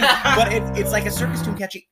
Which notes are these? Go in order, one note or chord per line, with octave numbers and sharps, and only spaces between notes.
C2
E2 G2 E3